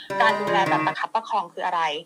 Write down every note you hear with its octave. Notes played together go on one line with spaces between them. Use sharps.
G3
G#3
F3
D#3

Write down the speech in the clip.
การดูแลแบบประคับประคองคืออะไร